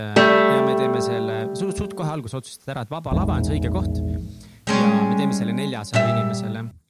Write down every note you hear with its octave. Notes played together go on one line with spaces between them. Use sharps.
G3 A3
A#1 E2 G#2
G3 G#3 C#4
A#2 G3 E5